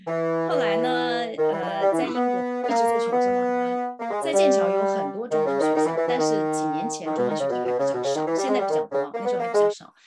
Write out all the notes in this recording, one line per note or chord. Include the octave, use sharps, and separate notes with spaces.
E3
E3
D#3
E3
E3
G3
G3
E3
B3
B3
A#3
B3
A#3
G#3
C#3
G3
D#3
C#3
D#3
D#3
E3
E3
E3
D#3
D#3
B2
D#3
C#3
B2
B2
C#3
B2
C#3
D#3
E3
G3
G#3
G3
D#3
C#3
A#3
B3
A#3
G#3